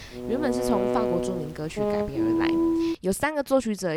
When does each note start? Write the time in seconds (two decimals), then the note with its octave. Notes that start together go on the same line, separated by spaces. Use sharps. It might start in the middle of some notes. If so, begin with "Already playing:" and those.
0.13 B2
1.77 G#3
2.15 E2 E4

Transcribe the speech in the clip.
原本是从法国著名歌曲改编而来，有三个作曲者。